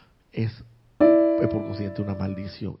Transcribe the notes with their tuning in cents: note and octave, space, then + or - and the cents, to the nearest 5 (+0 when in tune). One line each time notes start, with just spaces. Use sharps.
E4 +0 D5 +0